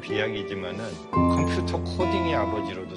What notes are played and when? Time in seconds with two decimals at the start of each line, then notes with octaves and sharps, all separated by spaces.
0.10 G4
1.13 F2 A4 C6
2.00 E4 F4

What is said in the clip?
비약이지만은 컴퓨터 코딩의 아버지로도